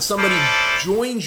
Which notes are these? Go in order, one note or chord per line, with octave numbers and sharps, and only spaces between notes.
C#4 D4 E4 A4 C5 D5